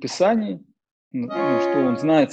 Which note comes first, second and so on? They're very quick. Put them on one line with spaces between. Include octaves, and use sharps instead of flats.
C#4 D#5 F4 C#5